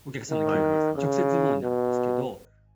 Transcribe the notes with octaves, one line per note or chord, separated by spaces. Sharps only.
D#3
C#3
B2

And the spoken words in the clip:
お客さんの給与計算。直接部門になるんですけど、